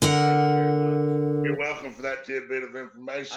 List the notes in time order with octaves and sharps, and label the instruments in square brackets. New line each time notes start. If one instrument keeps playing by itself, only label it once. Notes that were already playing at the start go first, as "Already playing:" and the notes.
[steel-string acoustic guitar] D3 A#4 F#5